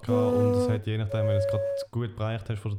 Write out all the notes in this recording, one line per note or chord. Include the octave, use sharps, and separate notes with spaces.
B3
C#5